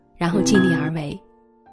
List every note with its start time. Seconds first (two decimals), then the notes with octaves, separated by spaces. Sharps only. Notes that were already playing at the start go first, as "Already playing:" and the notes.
0.33 C3 E3
0.55 G#6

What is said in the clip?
然后尽力而为，